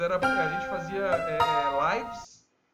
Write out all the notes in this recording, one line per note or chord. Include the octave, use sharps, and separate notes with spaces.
C4 G5 F6
E5
F5 A#5 D#6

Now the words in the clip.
era a gente fazia é, é, lives